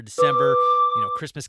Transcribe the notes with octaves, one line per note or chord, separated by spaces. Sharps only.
B4 D6